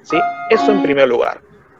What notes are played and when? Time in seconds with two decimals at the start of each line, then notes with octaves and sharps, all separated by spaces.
0.10 F5 D#6
0.52 C#4 F4 F#4 C#6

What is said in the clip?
¿sí? Eso en primer lugar.